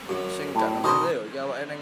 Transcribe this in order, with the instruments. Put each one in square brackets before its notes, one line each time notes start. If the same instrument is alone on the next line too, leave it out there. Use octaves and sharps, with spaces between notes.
[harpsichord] F#2
[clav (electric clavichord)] A2
[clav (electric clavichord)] B2 D#3 [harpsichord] C5 D#5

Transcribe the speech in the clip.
sing gak ngerti-ngerti ya iki awake ning